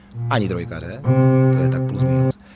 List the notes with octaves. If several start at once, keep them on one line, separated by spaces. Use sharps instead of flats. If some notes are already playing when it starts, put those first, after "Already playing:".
A#2
C3
C3